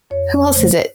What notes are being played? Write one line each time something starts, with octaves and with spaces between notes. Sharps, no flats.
F2 C#5
C#3 F3 A3 C5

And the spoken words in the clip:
who else is it?